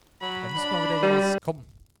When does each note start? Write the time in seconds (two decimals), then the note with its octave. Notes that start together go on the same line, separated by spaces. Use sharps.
0.21 F#3 B5
0.57 D4
1.03 G3